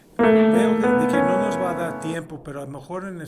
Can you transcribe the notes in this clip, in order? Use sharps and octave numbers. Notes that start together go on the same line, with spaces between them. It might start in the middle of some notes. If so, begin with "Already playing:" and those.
A#3
A3
A#3
B3
C#4